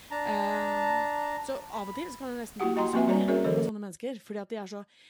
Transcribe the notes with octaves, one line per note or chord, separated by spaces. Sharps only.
D4 A5 A#5
B5
A#3 E4 F#4 G4 F#5
F#4 D#5 G5 A#5 C6
A#3 C4 F#4 B4 E5 G#5
G3 F#4 C#5 D5 A#5
C#4 F#4 G#4 A#4 C#5 E5
D#3 F3 A4 D#5